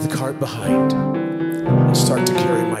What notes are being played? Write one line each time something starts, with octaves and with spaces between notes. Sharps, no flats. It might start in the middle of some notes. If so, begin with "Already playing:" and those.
Already playing: D#3
D3 G3 C4
E3
E3
C3 D#3 F3 G3 B3
F3
F#3
F3
E3